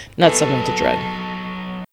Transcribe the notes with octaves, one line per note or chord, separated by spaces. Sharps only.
F#3 B3 D#4 G#4 A4 A5